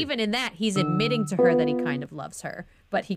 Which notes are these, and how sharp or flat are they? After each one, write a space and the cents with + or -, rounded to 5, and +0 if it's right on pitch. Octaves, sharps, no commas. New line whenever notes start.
D3 +30 E6 -15
B3 +0 F4 +0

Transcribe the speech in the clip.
even in that, he's admitting to her that he kind of loves her, but he